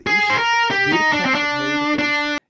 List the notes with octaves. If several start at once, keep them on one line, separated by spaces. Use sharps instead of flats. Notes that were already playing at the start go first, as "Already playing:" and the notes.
G#4
C5
A#4
G4
D#4
D4
C4
D4
D4